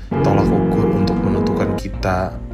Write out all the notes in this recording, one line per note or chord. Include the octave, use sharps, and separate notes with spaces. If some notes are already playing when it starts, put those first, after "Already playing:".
F#2 C#3 E3 A#3
A#3
A#3
B3
G#3
A#3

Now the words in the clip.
tolak ukur untuk menentukan kita